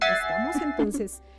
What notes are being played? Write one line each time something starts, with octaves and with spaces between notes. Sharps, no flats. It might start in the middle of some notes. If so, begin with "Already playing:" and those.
E5 F#5 G#5 A6 C7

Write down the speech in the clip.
estamos, entonces